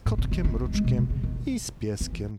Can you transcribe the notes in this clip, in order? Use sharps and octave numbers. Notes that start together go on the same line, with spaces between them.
A2
C#3
D#3
D#3
A3
G#3
B2
C#3
C#3
D#3
E3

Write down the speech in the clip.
kotkiem mruczkiem i z pieskiem